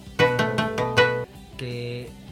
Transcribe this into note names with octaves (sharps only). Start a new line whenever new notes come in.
B2 F#4 B4
A3
A3
B2
B2 F#4 B4